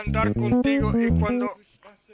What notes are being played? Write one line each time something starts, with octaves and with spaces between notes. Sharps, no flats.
C#2
G#2
A#2
B3
C#4
C2
A#3
E2
B3